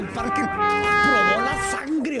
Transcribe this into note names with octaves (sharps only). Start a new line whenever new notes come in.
G4
G#4
G4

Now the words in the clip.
el parque probó la sangre,